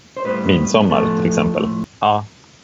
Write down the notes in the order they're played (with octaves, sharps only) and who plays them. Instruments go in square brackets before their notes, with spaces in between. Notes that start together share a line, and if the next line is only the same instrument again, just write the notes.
[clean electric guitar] C5
A2 G3 B3 B4
A2 F3 A3 A4
A2 F3 A3